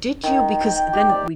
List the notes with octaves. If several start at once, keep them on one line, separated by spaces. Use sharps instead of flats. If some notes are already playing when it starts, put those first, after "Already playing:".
D#3
G5
G4
D5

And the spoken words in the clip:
Did you? Because then we